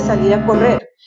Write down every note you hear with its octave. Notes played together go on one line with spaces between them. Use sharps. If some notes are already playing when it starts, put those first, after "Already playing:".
Already playing: D2 C3 G#3
C3 G#3